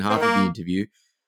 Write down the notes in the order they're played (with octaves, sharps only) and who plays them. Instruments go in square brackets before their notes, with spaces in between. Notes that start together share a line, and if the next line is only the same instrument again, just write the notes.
[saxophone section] C4
D#3
A#3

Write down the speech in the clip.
half of the interview.